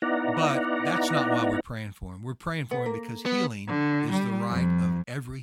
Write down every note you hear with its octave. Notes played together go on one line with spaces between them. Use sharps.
B3 D#4 E4 D5 F#5 A#5
B3
A#3
B3
D3
G3
F2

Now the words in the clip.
But that's not why we're praying for him. We're praying for him because healing is the right of every